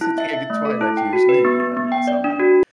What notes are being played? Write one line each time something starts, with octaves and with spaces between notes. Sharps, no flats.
E4
E5
E5
A3
A4
E4
G5
F#4
B4
B3
B3
B3
G5
D5
D4
F#4